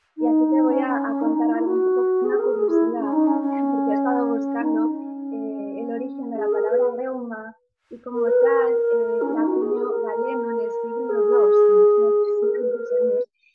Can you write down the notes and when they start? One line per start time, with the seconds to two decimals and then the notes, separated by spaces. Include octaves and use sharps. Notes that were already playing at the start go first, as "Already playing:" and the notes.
0.17 D#4
0.48 D#4
0.67 C#4
0.86 C#4
1.06 C#4
1.21 D#4
1.35 D#4
1.51 E4
1.65 F#4
2.24 G#4
2.39 A#4
2.53 G#4
2.68 E4
2.98 C#4
3.12 D#4
3.27 C#4
3.42 C#4
4.60 D#4
4.89 C#4
6.36 G#4
6.52 A#4
6.67 B4
8.14 A#4
8.27 B4
8.40 A#4
9.21 C#4
9.33 D#4
9.47 F#4
9.62 G#4
9.76 A#4
9.85 G#4
9.90 A#4
11.09 G#4
12.26 G#4
12.42 A#4
12.56 B4
12.71 A#4
12.86 B4